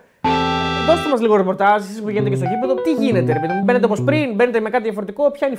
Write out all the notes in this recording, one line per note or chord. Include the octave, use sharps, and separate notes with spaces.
E2 C4 G4 A4 E5 A5
C3
F#5
F#4
B4
A3
B2
G5
G5
G3
B2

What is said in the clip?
Δώστε μας λίγο ρεπορτάζ, εσείς που πηγαίνετε και στο γήπεδο. Τι γίνεται, ρε παιδί μου, μπαίνετε όπως πριν, μπαίνετε με κάτι διαφορετικό, ποια είναι η